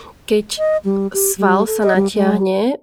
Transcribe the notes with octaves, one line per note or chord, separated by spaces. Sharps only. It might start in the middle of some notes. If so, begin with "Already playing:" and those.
D#5
G3
G4
G3
A4
D#5
G3
G#3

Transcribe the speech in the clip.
keď sval sa natiahne,